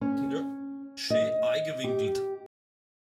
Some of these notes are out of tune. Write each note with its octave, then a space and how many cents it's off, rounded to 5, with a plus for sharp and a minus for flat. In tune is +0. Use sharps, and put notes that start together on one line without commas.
C#4 -5
D#5 +15
G4 -10